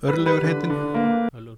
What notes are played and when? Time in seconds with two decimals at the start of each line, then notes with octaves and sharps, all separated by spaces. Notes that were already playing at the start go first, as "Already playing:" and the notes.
0.08 B4
0.17 G3
0.26 B4
0.43 D3
0.70 D3
0.94 A#3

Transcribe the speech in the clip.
örlegur heitinn. Öllur